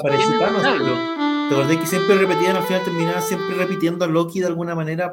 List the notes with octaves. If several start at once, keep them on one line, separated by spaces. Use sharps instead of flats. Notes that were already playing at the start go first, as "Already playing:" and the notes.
A4
G4
E4
D4
E4
G4
A4
B4
A4
G4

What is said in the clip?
Aparece Thanos, pero te acordé que siempre repetían, al final terminaban siempre repitiendo a Loki de alguna manera